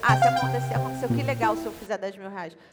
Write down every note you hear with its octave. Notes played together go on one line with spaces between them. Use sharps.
C3 G5
F5
G5
C3
C3
A#2
E4